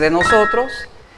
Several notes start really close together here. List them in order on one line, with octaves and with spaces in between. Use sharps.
A#6 E6 G#6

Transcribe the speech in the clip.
de nosotros